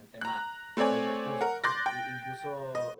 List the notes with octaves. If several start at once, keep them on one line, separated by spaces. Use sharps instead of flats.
A#5 F#6
A3 C4 C#5 D5 G#5
A#4 F#5
C6 D6 F#6 G6 A6 A#6
G5
D#5